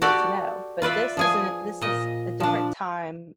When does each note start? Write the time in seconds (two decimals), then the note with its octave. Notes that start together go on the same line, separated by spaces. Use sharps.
0.02 F#4 G4 A4 D5
0.82 F4 B4 D5 E5
1.17 F3 G#4 G#5
1.81 A#2 D#5
2.40 F3 D4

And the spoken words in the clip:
need to know but this isn't. this is a different time